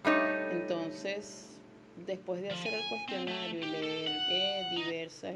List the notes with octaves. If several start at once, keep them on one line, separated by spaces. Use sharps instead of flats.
G3 A3 D#4 C#5
F3
G#5
C4
A3
G4
A4
F#5
D#4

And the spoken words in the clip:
Entonces, después de hacer el cuestionario y leer eh, diversas